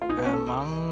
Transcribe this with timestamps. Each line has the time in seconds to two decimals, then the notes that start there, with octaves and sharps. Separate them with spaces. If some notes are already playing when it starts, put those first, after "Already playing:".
0.02 F4
0.09 D#4
0.17 B3
0.25 C#4
0.33 A4